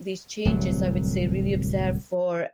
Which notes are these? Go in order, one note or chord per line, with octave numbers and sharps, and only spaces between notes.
D1 C2 F#3